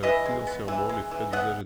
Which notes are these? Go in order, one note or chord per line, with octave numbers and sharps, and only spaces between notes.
E3 B4 D#5
G#3
B3
E3
G#3
E3
B3 D#5 F#5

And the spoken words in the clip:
financièrement les frais d'usage et